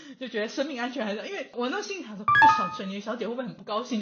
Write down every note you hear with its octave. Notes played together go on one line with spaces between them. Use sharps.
D6
G#6
A5
D#6